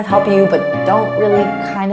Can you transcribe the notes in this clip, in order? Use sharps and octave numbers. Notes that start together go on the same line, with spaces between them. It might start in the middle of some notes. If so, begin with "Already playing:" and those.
D3 F#3 C#4 F#4 D5
B2 G#3 C#4 F4
F#5
F2 D3 G#3 C#4 F#4 F5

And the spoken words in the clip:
of help you, but don't really kind